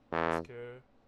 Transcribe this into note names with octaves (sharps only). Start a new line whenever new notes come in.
E2